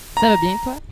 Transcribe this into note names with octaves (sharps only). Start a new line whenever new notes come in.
A#5